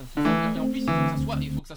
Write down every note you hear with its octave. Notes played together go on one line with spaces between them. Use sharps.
D3
E3 A3
C4
D3 E3
D2